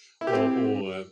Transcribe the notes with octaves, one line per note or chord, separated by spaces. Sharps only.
E4
G4
C4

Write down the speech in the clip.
och, och,